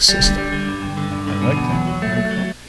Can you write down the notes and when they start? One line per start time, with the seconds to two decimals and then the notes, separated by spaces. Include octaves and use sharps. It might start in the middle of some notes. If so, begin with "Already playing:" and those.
0.08 G3
0.24 D3
0.38 G3
0.52 D3
0.68 G2
0.82 G2
0.97 D3
1.12 G2
1.27 D3
1.42 B2
1.57 E2
1.73 F#3
1.87 F#3
2.02 A3
2.17 A3
2.31 F#3